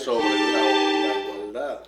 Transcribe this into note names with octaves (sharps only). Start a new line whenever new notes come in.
D#4 G4 A5